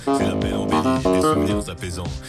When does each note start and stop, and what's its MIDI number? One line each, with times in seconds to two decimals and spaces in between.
0.07 0.17 49
0.19 0.29 32
0.32 0.48 32
0.51 0.71 32
0.72 0.79 39
0.84 0.96 48
1.05 1.23 42
1.23 1.31 51
1.35 1.46 38
1.48 1.60 44